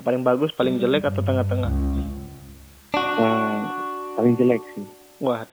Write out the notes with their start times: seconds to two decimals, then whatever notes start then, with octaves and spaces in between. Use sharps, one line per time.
0.61 G3
1.00 G2
1.65 C#2
2.94 D4 F#4